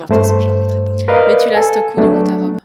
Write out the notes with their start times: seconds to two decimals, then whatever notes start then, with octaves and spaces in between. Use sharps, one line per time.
0.09 G2 A3 C5
1.08 A#4 B4 D5 D#5 F5
1.55 A4 G#5
1.97 F#3 A3 B3 D4